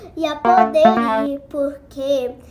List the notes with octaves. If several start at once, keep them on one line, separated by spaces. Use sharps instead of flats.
A#3
A3
A3
A#3
A3